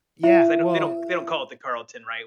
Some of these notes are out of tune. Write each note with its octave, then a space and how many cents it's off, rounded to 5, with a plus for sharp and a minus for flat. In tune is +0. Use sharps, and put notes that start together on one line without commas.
E4 +45 E5 +20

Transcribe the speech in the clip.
Yeah, They don't, well, they don't they don't call it the Carlton, right?